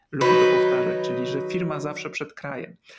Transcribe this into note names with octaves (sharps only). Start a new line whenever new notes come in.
D#3 F#3 D#4 B4